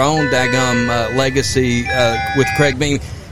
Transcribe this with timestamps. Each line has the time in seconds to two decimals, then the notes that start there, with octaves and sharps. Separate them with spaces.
0.17 B4 A6
0.43 A6 B6 D#7
1.86 G5 G#6 D7
2.13 F#6 C7
2.43 G5 B6 C7 D#7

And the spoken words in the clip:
own dagum uh, legacy uh, with Craig Beam.